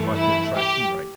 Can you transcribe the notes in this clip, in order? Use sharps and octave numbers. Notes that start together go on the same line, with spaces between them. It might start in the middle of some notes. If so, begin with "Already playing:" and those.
Already playing: G2 E3 A3
E4
G4